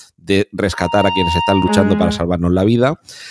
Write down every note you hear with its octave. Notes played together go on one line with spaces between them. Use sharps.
A#5
G#3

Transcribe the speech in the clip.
de rescatar a quienes están luchando para salvarnos la vida.